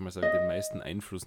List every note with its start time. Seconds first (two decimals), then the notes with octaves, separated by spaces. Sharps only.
0.22 D#5